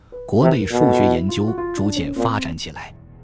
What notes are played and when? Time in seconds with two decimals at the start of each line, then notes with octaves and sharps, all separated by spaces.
0.12 B4
0.41 C3 B4
0.60 A#4
0.71 B2
0.80 A4
0.94 F4
0.99 E4
1.29 F4
1.47 F#4
1.58 F4
1.77 D4
1.97 C#4
2.08 C#4
2.16 A#2 C4